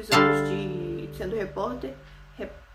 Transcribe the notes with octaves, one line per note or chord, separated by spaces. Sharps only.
D3 G3 A4 F5 A5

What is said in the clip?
os anos de sendo repórter, repórter,